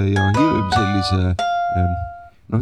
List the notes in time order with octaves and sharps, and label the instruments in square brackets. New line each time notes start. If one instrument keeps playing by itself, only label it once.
[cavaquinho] G#5
B4 D#5
D5 F#5
F5